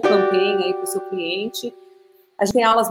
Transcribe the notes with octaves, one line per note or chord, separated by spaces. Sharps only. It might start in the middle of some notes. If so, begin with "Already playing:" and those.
F#4 G4 D5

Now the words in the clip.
campanha aí para o seu cliente. A gente tem aulas